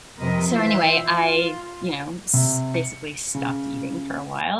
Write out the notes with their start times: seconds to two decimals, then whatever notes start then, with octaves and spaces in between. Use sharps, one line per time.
0.20 F2 C3 A#4 B4 D#5
0.52 E3 E4 F4 B4 C5 E5
1.12 F4
2.34 C3
2.74 C#7
3.35 C#3